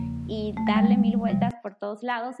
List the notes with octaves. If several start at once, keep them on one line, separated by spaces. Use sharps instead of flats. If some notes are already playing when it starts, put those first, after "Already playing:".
Already playing: E2 C#3 F3 A#3
A3
G#3
G3
G#3
C3 F3 G3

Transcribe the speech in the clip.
y darle mil vueltas por todos lados.